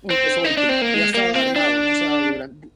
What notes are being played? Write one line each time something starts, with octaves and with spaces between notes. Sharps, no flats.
C4
D#4
D4
C4
A#3
G#3
A#3
C4
D4